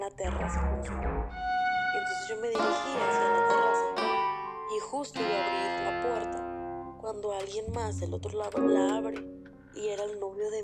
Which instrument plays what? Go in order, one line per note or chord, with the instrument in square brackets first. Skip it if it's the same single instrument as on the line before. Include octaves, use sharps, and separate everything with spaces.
[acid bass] C2
F3
C#2
C2
A1
[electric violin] F#5
[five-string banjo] D4 F4 [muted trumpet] G#4
[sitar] G#2 B2 F#3 [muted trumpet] A#4
[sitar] F#2 [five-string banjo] C#5
[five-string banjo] F#4 G4 [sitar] A4 [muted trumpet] B5
[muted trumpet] C6
[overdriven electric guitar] C4 F4
[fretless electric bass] F#2
[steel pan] C#4 F#4 A#4 C#5 D#6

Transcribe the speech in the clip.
la terraza con su novio. Entonces yo me dirigí hacia la terraza y justo a abrir la puerta cuando alguien más del otro lado la abre y era el novio de